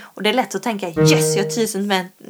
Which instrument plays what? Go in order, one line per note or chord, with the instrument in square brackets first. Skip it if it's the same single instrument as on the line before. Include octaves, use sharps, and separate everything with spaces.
[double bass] D#3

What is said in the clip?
Och det är lätt att tänka yes jag har 10 centimeter,